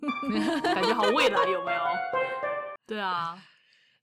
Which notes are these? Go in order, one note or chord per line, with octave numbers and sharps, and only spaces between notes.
D6
D#4
E4
D6
D#5
C5
C#5
F5
F#5
C5
D5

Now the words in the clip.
感觉好未来有没有？对啊，